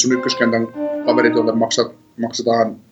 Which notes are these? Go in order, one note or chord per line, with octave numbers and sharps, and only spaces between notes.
C5
D4
D#4